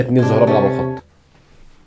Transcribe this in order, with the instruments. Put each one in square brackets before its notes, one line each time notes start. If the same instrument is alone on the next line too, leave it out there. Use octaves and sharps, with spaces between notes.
[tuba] C3 [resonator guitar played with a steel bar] G#3 D4
[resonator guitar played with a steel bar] A3 C#4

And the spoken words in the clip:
اثنين ظهراء بيلعبوا على الخط.